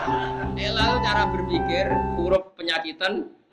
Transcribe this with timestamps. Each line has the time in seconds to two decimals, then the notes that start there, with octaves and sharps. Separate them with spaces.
0.07 C3 A5
0.43 C2
0.80 C2 A5
0.88 B5
0.97 A5
1.05 B5
1.14 F#3 A5
1.54 C3 G5
1.90 C2 A5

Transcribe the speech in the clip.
elal cara berpikir huruf penyakitan